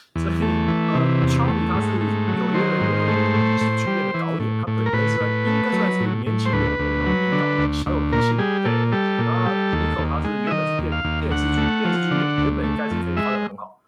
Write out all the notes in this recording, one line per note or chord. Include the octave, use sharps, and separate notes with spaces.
E2
A3
E3
C3
E2
A3
G#2
A3
F#3
D#3 C5
G#2
A3
A2
A2
G3
E3
A2
A2
A#4
A2 B4
A2
A3
F#3
A2
A2
C5
D2 B4
D2
F#3
D3
D2
D2
A#2 A#4
G3 G#4
A#2 A4
G3 A4
A#2
G3
D#2
D#2
G#3
E5
D#3 D#5
D#2
F5
D#2
D2 F#5
A3
F3
D3
D2
A3
F2
G#3 E5